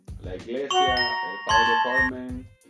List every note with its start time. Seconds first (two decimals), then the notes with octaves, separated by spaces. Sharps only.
0.71 F#4 C#6 F7
0.97 A#5 A#6
1.49 A5 C6 C#6 G#6
1.90 A#6